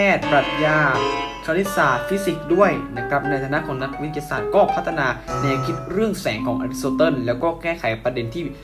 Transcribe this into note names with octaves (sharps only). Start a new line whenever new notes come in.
D#3 D4 E4 C5 C#5
A3 C#4 F4 G#4 B5
D4
C#5
C#4
G4
G4
D#4
C#4
F#5
G#4
G5
E4
C3 E3 F#3 C4
C#3
C4
C4